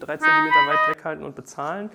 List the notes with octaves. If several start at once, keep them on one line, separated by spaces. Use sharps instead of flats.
D#4
B5
D#5